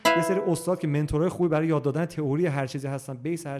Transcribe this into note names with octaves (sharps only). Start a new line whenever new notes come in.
E4 B4 E5 F5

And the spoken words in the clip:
یه سری استاد که منتورای خوبی برای یاد دادن تئوری هر چیزی هستن بیس هر